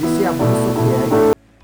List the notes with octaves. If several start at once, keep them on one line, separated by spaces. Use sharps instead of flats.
E3 B3 E4
B2 A3 E4 D5
B2 A3 E4 A4
A2 A3 D4 A4